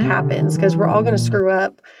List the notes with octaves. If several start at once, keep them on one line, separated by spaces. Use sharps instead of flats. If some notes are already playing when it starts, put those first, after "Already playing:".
C3
D3
D#3
E3
A#2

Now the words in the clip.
Mhm. happens because we're all going to screw up